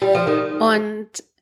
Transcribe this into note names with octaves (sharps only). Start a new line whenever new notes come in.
G3
F3
D#3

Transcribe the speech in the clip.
Und